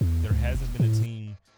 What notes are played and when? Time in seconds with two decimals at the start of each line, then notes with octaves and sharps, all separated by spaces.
0.01 E2
0.31 C#2
0.55 E1
0.80 A2